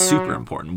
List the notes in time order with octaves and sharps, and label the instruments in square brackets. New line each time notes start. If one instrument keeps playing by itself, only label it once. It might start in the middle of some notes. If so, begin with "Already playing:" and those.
Already playing: [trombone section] F#3